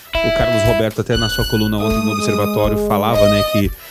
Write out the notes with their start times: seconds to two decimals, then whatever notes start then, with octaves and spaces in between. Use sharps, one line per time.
0.15 E4
1.13 F#6
1.81 A3 D#6
2.19 G#3
3.12 D#5 D#6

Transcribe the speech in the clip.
O Carlos Roberto, até na sua coluna ontem no Observatório, falava né, que